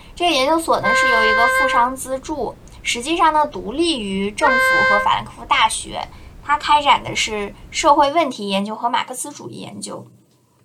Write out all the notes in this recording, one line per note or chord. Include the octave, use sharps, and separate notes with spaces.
C5
A#4
C5